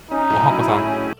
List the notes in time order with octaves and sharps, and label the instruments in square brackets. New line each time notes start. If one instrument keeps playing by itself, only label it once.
[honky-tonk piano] C#4 [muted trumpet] D#4
[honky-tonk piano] A2
[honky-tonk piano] F#3 [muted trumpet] E4
[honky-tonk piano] G#4
C#4